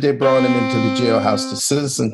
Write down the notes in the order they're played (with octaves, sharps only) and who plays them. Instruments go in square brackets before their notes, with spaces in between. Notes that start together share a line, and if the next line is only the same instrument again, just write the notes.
[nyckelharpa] C4